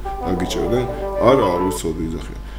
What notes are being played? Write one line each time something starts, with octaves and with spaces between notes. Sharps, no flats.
G4
B3
D#2
A2
G3
G4
D3
G3
D5
D4
B5
A4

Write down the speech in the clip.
დაგიჭერდნენ არა არ ვიცოდი ძახი